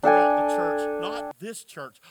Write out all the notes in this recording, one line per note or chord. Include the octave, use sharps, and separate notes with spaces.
D4 A4 G5 G#5